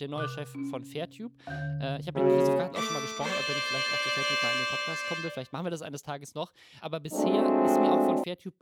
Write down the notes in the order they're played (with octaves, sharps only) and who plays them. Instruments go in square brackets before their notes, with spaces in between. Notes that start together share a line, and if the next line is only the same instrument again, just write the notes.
[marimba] C3 D6 F#6
C#4
D#2 D3 G6
[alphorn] C#3 [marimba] G3 A#3 F#4
[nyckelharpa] A3 D6
C5 D5
[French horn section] F3 F#3 G#3 A3 C4 D4